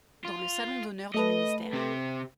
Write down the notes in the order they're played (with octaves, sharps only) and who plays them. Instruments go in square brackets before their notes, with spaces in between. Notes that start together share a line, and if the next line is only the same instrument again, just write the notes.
[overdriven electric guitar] F4
[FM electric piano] A3 A4 B4 [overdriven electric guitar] D#5
[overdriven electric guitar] C3 C4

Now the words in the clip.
dans le salon d'honneur du ministère.